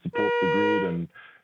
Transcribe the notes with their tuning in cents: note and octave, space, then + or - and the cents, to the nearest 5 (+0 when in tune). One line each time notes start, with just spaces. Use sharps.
A#4 +45